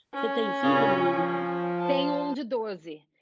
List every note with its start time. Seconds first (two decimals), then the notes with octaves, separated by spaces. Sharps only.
0.13 C#4
0.64 G2 A#2 C#3
1.10 F3
1.79 C5 A5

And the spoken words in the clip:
Você tem filho, Mônica? Tenho um de 12.